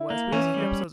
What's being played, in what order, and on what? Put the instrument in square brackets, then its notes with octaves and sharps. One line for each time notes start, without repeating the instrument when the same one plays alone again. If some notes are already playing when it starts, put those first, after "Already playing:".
Already playing: [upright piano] E4
[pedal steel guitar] A#3
[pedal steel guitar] E3 [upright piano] C#4
[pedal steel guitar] G3